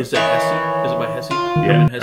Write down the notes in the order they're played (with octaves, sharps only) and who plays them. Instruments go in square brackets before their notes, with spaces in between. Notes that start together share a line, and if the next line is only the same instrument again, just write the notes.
[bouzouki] D#3 E3 C#5
F4
[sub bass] D#3